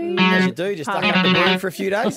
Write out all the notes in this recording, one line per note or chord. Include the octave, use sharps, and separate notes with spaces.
F#3
G#3
F#3
F#3
F#3
F3
F#3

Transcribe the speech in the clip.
Mm. As you do, just Highly duck up the recommend Broome for a few days.